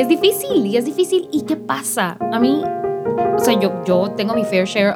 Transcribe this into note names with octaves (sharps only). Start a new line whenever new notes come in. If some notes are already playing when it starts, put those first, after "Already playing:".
Already playing: C#3 G#3 F4
G4
C#3 G#3 G4
A#2 G#3
A#2 G#3 F4
G4
F4
G4
A#2 G#3 A#4
F4
G4
G#4
A#4
C5
A#2 G#3 D#5
D#5
C3 F3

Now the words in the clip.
es difícil, y es difícil. ¿Y qué pasa? A mí o sea, yo, yo tengo mi fair share